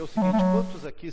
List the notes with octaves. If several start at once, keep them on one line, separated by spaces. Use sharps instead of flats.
A3
F#3
A3
F#3